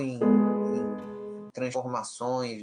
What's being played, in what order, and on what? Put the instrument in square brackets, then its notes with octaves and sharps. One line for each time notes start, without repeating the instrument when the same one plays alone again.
[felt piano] G#3 B3 G#4 A4